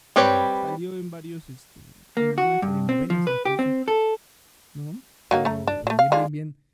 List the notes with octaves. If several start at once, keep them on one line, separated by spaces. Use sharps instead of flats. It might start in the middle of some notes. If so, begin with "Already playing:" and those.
G3 C4 G4 B4 C#5
A#3
F#4
G2
C4
F3
B4
G4
C4
A4
F#3 A#3 D#4
A3 A#5
D4
F#3 A3
F5
D3 G#3 F4